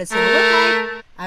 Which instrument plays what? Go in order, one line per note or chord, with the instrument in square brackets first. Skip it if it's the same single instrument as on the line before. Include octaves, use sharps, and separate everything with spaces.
[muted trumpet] A3 [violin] A#4